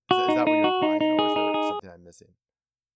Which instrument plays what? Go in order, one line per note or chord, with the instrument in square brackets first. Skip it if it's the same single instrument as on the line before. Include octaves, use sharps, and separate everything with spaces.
[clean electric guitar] F#4
D#4
D#4
F#4
D#4
D#4
G#4
D#4
G#4